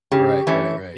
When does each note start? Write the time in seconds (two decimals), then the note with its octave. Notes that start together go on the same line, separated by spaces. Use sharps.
0.12 C#3 G4
0.47 E3 A3 C#4